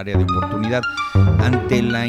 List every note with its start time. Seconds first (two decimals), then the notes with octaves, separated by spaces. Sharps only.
0.14 F#2
0.29 D#6
0.42 D4
0.64 G#5
0.83 F6
0.97 D6
1.15 G2
1.27 D#2
1.39 A2
1.53 F#4
1.72 G#3
1.90 F#6